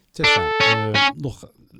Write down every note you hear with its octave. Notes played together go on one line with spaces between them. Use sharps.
D4 A4
C#4
C#4